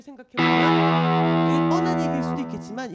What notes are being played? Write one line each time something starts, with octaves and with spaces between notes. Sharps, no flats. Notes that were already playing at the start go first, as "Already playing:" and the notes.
E2 E3